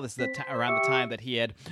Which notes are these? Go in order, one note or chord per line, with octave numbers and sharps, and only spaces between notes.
C4 B6
C5
E5
G4 E5 C#6 E6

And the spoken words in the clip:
This is the t- around the time that he had